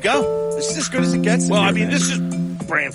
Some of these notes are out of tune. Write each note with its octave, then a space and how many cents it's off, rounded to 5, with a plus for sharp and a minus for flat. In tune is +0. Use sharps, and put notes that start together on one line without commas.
A4 +5 D5 +0
F3 +0 C4 +0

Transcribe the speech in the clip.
go. This is as good as it gets. Well, here, I mean, man. this is brand